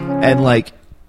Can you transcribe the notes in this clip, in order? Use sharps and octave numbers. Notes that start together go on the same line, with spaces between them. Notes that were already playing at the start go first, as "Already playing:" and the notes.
Already playing: C#3 F3
C#4
B2 D#3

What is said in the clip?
and like